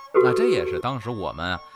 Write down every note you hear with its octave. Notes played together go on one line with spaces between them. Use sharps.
F#4 G4 A4 B4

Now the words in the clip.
那这也是当时我们